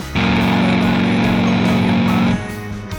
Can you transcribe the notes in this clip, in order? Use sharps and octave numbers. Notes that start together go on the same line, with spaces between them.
F#2 A#2